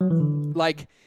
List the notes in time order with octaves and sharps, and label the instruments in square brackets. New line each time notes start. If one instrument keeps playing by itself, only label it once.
[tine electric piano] F#3
E3
D3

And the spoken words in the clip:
Like